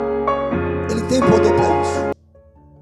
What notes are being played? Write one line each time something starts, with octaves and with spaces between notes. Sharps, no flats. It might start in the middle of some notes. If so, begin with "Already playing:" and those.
Already playing: C#2 C#3 A#3 C#4 G#4 G#5
C#5 C#6
F2 C#3 F3
F2 F3 G#3 F4 C#5 C#6
A#4 A#5
G#5
F5
C#3 G#3 C#4 F4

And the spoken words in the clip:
Ele tem poder para isso.